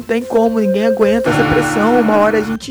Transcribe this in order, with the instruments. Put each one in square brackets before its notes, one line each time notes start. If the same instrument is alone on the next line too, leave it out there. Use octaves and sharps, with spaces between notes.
[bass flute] C5
[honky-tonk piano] D#2 A#2 D3 [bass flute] D#4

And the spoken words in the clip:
tem como, ninguém aguenta essa pressão. Uma hora a gente